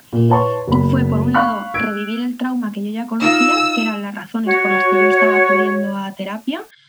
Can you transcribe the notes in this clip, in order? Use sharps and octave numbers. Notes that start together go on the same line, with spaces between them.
A#2
E4 B4 C#5 A5 C6 C#6
F#1 B5
F5 B5 C#6 F#6
E6 G#6 D7
D#4 F4 F5 E6
F#4 C#5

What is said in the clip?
Y fue, por un lado, revivir el trauma que yo ya conocía, que eran las razones por las que yo estaba acudiendo a terapia,